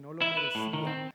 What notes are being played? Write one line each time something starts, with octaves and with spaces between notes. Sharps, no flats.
E4
B4
A2
D#3
C4